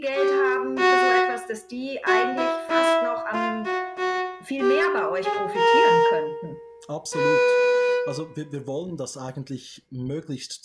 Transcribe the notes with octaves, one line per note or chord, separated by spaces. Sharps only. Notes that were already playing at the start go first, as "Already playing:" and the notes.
G4
F#4
F#4
E4
E4
F4
F#4
F#4
G4
G#4
A#4
B4